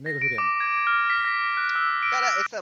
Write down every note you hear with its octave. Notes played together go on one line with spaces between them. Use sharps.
A#6
D7
D6
G#6
F6
B6
A#6
F#6
E6
D7
D7